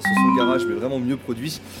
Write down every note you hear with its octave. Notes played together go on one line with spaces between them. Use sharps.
G3
C4
B3
F4